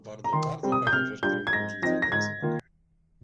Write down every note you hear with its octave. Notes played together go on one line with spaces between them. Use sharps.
A#5
D#3 C6
G3 C4
D#6
G6
C3 F6
G3 D4 F4 G6
G#6
G#2 A#6
F3 C4 D#4 A#6
A#6
G#2 G#6
D#3 A#3 F4